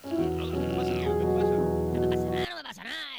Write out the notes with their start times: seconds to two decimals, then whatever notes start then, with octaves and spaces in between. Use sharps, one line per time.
0.04 C#4
0.11 E4
0.18 E2 F#4
0.53 F#3 C#4
0.57 B2
0.71 F#4
0.88 E2
1.06 G#4
1.22 B2 F#3 F#4
1.40 G#4
1.58 E2
1.92 B2 F#3
2.28 F#4